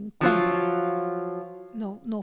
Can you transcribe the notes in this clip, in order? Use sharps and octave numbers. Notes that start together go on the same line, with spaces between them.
F3 F#3 F4